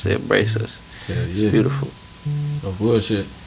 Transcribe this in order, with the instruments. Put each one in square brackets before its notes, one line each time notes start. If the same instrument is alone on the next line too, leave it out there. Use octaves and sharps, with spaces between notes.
[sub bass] G2
A2
B2
C#3
B2
C#3
D3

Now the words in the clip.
They embrace us. Yeah, It's beautiful. No bullshit.